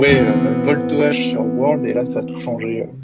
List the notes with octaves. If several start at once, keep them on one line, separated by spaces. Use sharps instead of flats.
C3 E3 B3 C4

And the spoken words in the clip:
envie, euh, euh, Volt to H sur World et là, ça a tout changé euh,